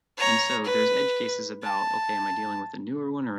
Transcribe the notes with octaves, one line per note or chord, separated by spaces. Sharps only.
C#5 A#5
B4
A5